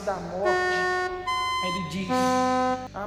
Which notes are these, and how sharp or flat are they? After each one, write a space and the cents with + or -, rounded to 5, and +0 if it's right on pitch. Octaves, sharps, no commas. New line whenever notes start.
F#4 -25
C6 -25
C4 -45